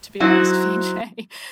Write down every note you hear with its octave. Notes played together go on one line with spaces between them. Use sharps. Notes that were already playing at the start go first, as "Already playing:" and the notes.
F#3 C4 D#4 E4 F#4